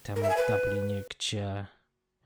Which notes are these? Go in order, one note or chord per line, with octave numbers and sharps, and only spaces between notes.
A#4
E5
G#5
B4